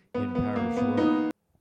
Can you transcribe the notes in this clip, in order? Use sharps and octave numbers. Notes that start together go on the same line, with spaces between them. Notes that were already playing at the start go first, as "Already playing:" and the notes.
B3
B3
A#3
B3
B3 D#4